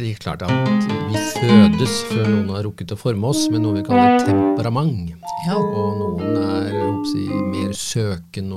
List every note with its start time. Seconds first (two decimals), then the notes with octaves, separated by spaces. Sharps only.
0.48 C3
0.66 G#3
0.89 D3
1.14 D#4
1.35 G#4
1.49 G#3
1.73 B4
1.85 A#3
2.10 A3
2.24 G#3
3.31 D#4
3.90 B3
4.23 G2
5.23 F5 A5 A#5
5.49 G3 A3 G#4 A4 D#5 B5
6.18 A3 D4 E4 A#4 D#5
6.68 F4 G#4 B4 A5
6.81 D4
7.27 G3 C4 D#4 C5 C6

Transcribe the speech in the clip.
det er klart at vi fødes før noen har rukket å forme oss med noe vi kaller temperament. Ja. Og noen er håper jeg, mer søkende,